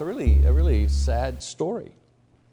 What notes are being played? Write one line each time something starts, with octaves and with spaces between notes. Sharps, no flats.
C#2